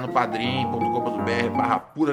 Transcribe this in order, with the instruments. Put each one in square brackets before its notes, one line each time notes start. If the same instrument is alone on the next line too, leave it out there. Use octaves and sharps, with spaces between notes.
[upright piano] F3 [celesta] F5
[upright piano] D#4
[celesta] G5
[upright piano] G2
[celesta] G#5
[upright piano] A#3
[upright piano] F3 [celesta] G#5
[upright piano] D#4
G2
A#3
[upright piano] C3 [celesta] G#5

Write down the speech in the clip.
no padrim.com.br barra pura